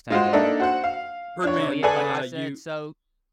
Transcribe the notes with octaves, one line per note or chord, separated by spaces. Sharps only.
G#3 F4 F#4 C5
A#3 D4 D#4 A4 D5 E5
F#4 C5 F#5
F5
D4 C#5
G#4 A4 B4 D5 G#5